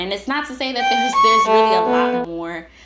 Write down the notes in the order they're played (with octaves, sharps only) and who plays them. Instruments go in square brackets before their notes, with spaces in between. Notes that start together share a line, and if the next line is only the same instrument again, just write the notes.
[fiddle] G5
C#6
A3
B3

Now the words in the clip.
And it's not to say that there's there's really a lot more